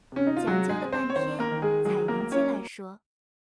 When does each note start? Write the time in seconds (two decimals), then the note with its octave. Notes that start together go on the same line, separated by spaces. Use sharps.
0.12 C3 C#4
0.27 D#4
0.37 F4
0.47 F#3 G#3 F#4
0.69 G#3 G#4
0.82 C4
0.92 C4 C5
1.10 C#5
1.16 D#3 C4 C5
1.39 A#3 A#4
1.51 D#3
1.62 G#3 G#4
1.85 F#3 G#3 G#4
2.08 A#3 A#4
2.21 A#3
2.32 C#4 C#5